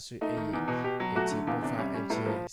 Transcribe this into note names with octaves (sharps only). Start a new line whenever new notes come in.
A3 D#4
D#3
E2
B2
B2 G4
F#3
A3 F#4
D3
E2 F4
C3 D4
G3 C#4
G3 C#4
A2 B3
F3 A#3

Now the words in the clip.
so ɛyɛ nti momfa nkyɛ